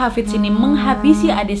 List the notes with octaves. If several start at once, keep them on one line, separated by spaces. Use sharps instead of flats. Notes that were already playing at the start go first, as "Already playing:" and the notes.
G#3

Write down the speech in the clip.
Hafiz ini menghabisi Ade